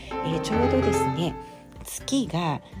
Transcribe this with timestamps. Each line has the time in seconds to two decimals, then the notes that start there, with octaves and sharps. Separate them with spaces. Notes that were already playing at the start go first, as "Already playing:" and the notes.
0.11 C4 A4
0.32 D#3
0.52 F2 A4
0.63 G#4
0.74 C3
0.82 G#4
0.94 A4